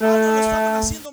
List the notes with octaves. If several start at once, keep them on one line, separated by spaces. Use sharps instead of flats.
A3